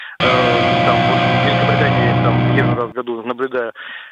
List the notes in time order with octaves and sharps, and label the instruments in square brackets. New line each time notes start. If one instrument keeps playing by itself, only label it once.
[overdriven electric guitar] B1 F3